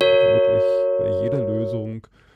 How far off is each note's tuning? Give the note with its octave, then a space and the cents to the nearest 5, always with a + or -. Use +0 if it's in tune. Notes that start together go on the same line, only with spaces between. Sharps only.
F#4 +0 A#4 -30 C#5 +0